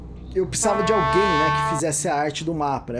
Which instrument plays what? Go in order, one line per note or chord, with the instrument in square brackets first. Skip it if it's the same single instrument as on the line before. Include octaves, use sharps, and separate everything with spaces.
[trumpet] A3